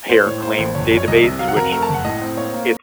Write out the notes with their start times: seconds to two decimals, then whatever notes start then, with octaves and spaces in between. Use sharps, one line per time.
0.10 A2 C5
0.26 A2 C#5
0.42 A#3 C5
0.58 A1
0.75 F#1 C#5
0.91 F#2
0.97 C#5
1.08 C2 D#5
1.24 C3
1.39 F#3 F5
1.48 F#5
1.56 F2 A#4
1.72 A3 A#4
1.82 A5
1.89 F#1 F#5
2.04 A2 D#5
2.22 C4
2.37 A#3 C#5
2.54 A#3